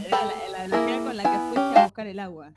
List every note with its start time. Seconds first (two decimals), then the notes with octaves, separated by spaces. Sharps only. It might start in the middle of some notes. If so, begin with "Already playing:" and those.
0.12 G4 A4 B5
0.72 A#3 D#4 E4 G#4 A#4
1.24 B3 E4 G#5
1.56 C#4 G4
1.75 G#3 F#4 G4 F5 A5